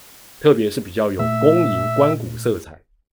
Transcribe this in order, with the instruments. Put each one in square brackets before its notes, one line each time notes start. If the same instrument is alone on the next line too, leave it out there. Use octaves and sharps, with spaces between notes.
[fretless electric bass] A#2 A3 [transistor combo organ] E5